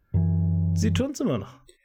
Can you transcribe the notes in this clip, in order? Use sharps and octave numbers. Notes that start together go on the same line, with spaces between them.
F#2 E3